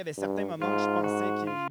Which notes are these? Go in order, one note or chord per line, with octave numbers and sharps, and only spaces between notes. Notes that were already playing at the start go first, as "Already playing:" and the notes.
G2
G#2 F4
F#4
F4